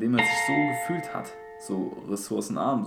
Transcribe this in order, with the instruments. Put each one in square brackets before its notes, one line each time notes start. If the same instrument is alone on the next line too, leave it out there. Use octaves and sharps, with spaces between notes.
[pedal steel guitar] A4 F5 A#5